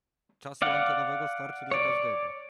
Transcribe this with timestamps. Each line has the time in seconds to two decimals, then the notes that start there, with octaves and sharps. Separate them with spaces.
0.62 D5 F5 F#5
1.71 C#5 D5